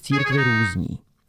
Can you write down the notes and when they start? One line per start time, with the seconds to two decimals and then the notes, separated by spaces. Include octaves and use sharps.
0.12 G#4
0.18 C#5
0.25 G#4
0.31 C#5
0.37 D#4